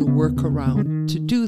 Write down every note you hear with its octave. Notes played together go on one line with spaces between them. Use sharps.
C#4
C#3 B3
D#2
C#3
D#2
C#3 B3
G#3
D#3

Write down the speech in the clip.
a workaround to do